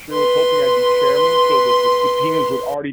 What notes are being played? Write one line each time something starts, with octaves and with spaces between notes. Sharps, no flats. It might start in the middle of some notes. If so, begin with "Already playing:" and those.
B4 C6